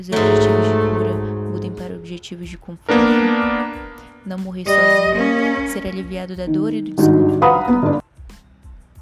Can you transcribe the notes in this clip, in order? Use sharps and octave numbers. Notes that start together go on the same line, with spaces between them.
G#2 F#3 A3
A#3 B3 D4 A#4
G3 D#5
A#3 C#4
D#3
G#1 G2 D#4 F#4
B4 F5 F#5 A#5 B5 D#6
B3
G1 D4